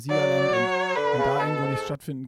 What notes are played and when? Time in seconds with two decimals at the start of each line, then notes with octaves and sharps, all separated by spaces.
0.10 F#3 D5
0.53 C#5
0.96 D3 B4
1.17 C#3
1.39 B2 A4
1.61 G#2